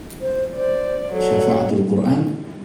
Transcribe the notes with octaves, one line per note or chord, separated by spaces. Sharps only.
C5
C5 D5
F#3 A4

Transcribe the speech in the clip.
syafaatul Quran